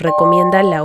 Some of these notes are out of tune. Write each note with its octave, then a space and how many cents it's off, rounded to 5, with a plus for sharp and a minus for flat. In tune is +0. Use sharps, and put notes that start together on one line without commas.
D5 +25 G5 +0 C6 +35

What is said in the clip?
recomienda la